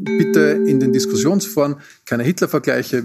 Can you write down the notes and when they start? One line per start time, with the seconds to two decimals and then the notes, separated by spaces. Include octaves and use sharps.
0.06 A3 G4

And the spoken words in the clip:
bitte in den Diskussionsforen keine Hitler-Vergleiche.